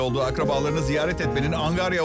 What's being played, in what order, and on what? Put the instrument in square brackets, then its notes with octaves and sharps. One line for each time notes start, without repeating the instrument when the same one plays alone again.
[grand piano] C3 [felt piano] F4
[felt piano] G#4
[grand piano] G#3 [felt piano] C5
[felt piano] A#4
[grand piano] G#4 [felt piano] A#4
[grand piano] D#4
[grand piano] A#2 [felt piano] G#4
[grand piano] F3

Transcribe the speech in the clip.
olduğu akrabalarını ziyaret etmenin angarya